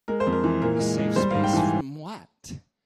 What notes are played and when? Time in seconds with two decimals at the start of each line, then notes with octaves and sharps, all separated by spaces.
0.08 G#3 A#4
0.20 C5
0.27 F2
0.32 A#4
0.44 E3
0.62 A#2 A#4
0.80 G#3
0.98 G#3
1.16 G3 C5
1.31 G#2 F5
1.44 G5
1.53 E3 G#5